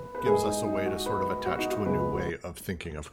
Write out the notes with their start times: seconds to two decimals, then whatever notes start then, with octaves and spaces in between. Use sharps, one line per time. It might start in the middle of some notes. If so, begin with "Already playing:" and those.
Already playing: B4
0.15 B4
0.26 G#2 G#3 G#4
0.46 D#4
0.66 D#4
0.86 F#4
1.06 B4
1.46 F#4
1.59 D#4
1.71 F#4
1.86 C#2 B2 G#3 B4
2.13 F#4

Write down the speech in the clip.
gives us a way to sort of attach to a new way of thinking of